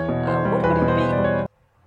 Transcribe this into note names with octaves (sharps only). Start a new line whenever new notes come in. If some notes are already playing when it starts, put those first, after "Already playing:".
Already playing: E2 C#5
B2
E2 C5
G3
E2 B4
B2
C5
E2
D5
G3
C#5